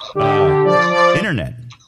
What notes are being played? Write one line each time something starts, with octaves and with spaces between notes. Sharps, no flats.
D3 G4
D3
F3 D5
F3 D5